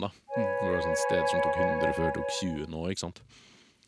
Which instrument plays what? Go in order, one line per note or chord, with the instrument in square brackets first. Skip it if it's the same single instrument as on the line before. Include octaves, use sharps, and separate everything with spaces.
[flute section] B4 C#5 G#5